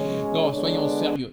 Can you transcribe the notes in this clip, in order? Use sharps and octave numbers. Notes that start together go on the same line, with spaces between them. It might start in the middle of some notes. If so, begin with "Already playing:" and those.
Already playing: B2 G#3 C#4 C#5
D3 G#3 B3 D4 C#5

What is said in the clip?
Non, soyons sérieux.